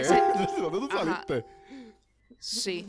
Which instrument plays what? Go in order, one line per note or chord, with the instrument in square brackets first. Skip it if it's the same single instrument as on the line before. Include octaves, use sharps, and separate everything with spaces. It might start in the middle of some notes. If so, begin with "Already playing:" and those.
[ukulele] F4 G4 G#4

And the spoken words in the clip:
ese- ¿Dónde tú Ajá. saliste? Sí.